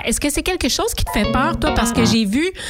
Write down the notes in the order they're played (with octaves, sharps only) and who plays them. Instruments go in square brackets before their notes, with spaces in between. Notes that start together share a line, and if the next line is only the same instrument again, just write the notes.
[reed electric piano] F5 A5 B5
[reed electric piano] C3 A3 A#3 [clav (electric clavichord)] C#5
[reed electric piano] G2 A#3 C5 [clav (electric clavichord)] F#4 A#4 F5
[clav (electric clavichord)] A#3 [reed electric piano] B5 D#6
[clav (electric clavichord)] F2 A#2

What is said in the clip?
Est-ce que c'est quelque chose qui te fait peur, toi? Parce que j'ai vu,